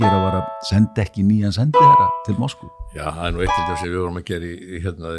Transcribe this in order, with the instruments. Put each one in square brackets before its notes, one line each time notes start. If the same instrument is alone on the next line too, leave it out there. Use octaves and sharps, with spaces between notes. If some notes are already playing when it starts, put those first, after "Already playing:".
[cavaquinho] C#5 E5 A5
B4 E5 B5 D6
D5 G#5 B5